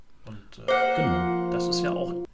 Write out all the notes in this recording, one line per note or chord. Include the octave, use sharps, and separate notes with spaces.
A#3 C5 F#5
F3 F4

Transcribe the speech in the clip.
Und äh, Genau. das ist ja auch